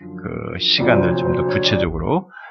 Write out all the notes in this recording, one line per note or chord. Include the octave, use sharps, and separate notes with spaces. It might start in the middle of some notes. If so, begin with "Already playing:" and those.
Already playing: F#2 D3 F3
D2 C3 F3 D5
C5
C#5
C5
C#5
D5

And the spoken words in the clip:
그 시간을 좀 더 구체적으로